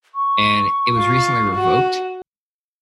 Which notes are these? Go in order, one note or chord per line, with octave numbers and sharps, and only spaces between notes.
C#6
F4
F#4